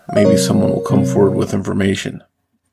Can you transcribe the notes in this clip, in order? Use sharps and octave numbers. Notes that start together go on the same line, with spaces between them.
F5
D#5
C3 F#3 C4 A#4 C#5
C3 F#3 C4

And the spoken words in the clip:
Maybe someone will come forward with information.